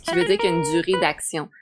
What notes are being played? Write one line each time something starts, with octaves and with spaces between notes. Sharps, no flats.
E4
F#4
A#4
G#4
A#4
B4
C#5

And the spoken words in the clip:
qui veut dire qu'il y a une durée d'action.